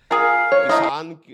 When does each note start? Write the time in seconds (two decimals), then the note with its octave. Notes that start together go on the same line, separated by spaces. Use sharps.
0.11 F4 G#4 A#4 F5
0.52 C#5
0.69 A3 D#4 E4 D#5